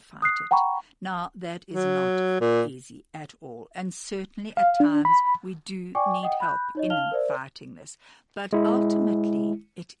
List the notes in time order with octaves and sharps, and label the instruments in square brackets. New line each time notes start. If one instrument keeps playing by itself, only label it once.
[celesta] D#6 F#6 C7
F#5 G5 A#5 B5 C#6
[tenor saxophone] F#3
A#2
[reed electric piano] F5
D4
B5
[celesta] D5 G5 G#5 C#6 D6
D#5 F#5 G5 D#6
B5 F#6 G6
D#4 C#5 D#5
F5 A5 F6 F7 G7
A#4 C5 D5 E5
[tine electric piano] G#3 E4